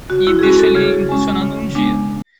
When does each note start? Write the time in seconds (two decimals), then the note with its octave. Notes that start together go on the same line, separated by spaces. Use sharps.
0.10 C#3 F#4
0.27 E4
0.39 G#4
0.43 G#3 C#4 F#4
0.59 A4
0.75 C#3 G#4
1.09 G#3 C#4
1.42 C#3
1.75 G#3 B3 D4